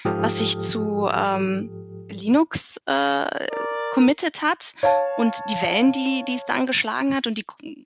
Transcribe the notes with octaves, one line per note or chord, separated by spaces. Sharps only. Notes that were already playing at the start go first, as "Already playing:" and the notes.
G#2 F3 G4 A4 D#6 F6
A#4 D5
C#5 F5 A5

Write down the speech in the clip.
was sich zu ähm, Linux äh, committed hat und die Wellen, die, die es dann geschlagen hat und die